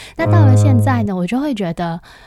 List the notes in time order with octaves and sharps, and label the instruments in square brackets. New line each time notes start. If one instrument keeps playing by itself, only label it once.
[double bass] G#2